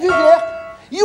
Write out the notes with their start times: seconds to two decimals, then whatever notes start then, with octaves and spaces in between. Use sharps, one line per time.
0.09 E5 C#6 F6